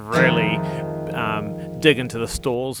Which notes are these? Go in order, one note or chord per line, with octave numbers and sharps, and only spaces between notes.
F2 D#3 F3 G#3 E5